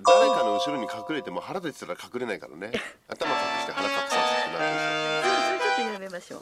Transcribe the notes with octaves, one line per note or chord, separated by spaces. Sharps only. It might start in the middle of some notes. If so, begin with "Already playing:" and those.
C5 F5 B5 C#6 D6
A#2 D3 C#4 D5 E5 A5
C#4
A#3 B3 D#5 G#5 A5
D#3 F5
B2 E4 F4 D#5 G5
B4 G5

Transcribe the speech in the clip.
誰かの後ろに隠れても腹出てたら隠れないからね。頭隠して腹隠さずってなるでしょ。そそれちょっとやめましょう。